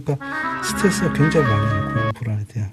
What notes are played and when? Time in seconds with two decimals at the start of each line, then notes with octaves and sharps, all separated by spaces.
0.21 C#4
0.32 D#4
0.43 C3 E4
0.62 F#4
0.68 C#2
0.74 C#4
0.81 D#4
0.94 C#2
1.00 C#4
1.19 F#3 D#4
1.37 D#5
1.44 C#3 C#5
1.70 D#4 D#5
1.95 A2 C#5